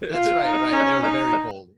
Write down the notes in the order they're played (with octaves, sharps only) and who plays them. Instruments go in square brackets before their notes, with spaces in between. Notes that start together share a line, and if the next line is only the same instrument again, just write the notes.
[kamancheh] F4
D#4
C#4
D#4